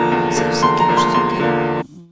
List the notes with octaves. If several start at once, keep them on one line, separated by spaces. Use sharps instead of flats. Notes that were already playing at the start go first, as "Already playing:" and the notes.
Already playing: E2 D3 F3 A#3 A5 A#5
E2
D3 F3 A#3
E2 C6
A#5
D3 F3 A#3
C6
E2 C6
D3 F3 A#3